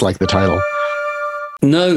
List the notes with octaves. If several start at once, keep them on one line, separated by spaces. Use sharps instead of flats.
D5 D6 F6